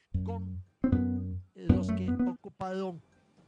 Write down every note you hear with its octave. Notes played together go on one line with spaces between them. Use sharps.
F#2
C4
F#2 B3
F#2 B3
A3
B3
B3